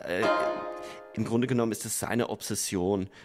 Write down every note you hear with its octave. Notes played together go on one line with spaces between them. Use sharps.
D4 D#4 F4 G#4 C5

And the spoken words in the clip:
Äh, Im Grunde genommen ist es seine Obsession.